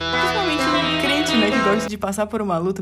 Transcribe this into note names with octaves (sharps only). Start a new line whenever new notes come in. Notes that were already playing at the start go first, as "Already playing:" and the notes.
Already playing: E3
B3
C4
E4
D#4
F#4
D#4
C4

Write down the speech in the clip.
principalmente crente, né, que gosta de passar por uma luta.